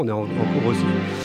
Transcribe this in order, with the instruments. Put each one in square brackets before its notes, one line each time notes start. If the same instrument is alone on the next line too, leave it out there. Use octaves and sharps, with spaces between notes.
[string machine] G2 D3 F3 C4 G4